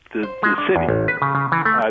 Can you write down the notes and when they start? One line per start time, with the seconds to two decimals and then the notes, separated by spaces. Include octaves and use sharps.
0.23 C5
0.43 G#3
0.58 D4
0.76 E2
0.89 A1
1.08 B4
1.22 C#3
1.35 C#3
1.52 E3
1.65 A3